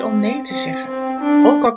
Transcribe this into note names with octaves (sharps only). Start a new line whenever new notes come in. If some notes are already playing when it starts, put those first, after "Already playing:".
Already playing: C4
C4
C4
D4